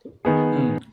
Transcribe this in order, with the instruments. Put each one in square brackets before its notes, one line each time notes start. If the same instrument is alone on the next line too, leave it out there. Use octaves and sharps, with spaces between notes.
[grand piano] D#3 B3 G#4